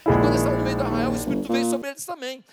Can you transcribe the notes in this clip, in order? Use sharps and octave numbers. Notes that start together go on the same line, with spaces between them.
A#1 G#3 E4
D#3
G#2
D#2
G1
A#2